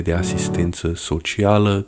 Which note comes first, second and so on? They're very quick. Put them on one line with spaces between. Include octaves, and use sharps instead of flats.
F#2 F#3 A2 D3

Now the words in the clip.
de asistență socială,